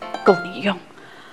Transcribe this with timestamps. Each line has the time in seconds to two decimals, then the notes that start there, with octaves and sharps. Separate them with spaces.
0.02 F3 A3
0.14 G5
0.27 F5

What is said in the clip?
够你用。